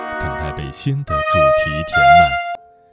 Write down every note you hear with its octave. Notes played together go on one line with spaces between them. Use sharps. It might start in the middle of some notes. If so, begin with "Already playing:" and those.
Already playing: A#3 D#4 F#4
D#5
F5